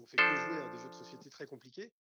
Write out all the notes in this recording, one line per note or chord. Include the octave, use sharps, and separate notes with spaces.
F3 D4 A4 C5